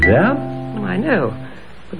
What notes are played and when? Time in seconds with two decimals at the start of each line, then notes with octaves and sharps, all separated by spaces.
0.02 C3 F4 B6